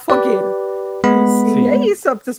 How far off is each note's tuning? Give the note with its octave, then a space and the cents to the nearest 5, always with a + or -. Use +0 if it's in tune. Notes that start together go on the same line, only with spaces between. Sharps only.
G4 -20 B4 -5 D5 +0
G#3 +10 B3 +0 B5 +0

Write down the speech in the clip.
fogueira? E, Sim. e é isso, as